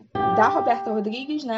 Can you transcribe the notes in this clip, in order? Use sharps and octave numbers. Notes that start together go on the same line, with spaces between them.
G4